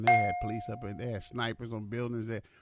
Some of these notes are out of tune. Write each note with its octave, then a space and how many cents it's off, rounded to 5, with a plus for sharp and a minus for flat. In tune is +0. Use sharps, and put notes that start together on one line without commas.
F5 +35